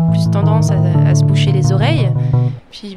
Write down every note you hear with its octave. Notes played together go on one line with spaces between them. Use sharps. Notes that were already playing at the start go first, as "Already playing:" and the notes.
Already playing: E3
A2
A2
A2 D#3
A2
D#3
A2
A2 D3
A2
A2
A#2
A#2
A#2
B2
B2
B2